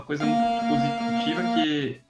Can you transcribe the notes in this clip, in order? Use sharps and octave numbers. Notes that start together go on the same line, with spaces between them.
A#3 F5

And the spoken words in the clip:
coisa muito positiva que